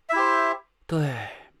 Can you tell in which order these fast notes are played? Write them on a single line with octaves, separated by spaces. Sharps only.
E5 E4 G4 C5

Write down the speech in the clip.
对